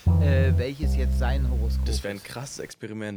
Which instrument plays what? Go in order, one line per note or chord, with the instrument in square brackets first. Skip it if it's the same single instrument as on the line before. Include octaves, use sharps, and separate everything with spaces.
[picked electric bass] F2 D#3 E3
C2